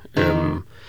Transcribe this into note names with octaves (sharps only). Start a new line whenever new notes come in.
D#3